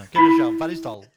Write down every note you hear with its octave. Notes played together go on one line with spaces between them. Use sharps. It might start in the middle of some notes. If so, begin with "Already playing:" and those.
E4 B5